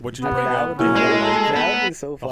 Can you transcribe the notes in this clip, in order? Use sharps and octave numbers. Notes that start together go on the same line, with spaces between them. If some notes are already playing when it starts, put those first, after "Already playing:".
B3
A#3 C#4 E4 F#4
G#3
A4 A5 A#5
B3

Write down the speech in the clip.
Would you I bring up the whole fun. like That would be so funny.